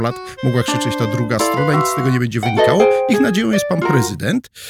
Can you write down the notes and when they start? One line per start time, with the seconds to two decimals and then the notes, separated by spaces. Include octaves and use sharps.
0.10 F#4
0.38 C5
0.68 D4 D5
1.39 E4 A4 D5 F5 C6
1.57 B4
1.71 F#4 E5 C6
2.43 F#5 G5
2.56 F#4 A4 B4 D#5
2.80 G#4 C5 G5
3.13 G#4
3.53 D5
3.81 F4 F#4 A#4